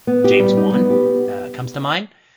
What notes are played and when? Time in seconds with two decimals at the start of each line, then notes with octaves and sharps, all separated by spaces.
0.07 B3
0.24 G4
0.40 G3
0.57 D#4
0.73 B3
0.90 G4